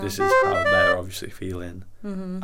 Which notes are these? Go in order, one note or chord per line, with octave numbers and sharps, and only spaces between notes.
G4
C5
G4
E5
D5